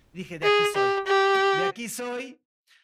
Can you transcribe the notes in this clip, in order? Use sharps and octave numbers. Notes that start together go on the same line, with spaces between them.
G#4
G4
G4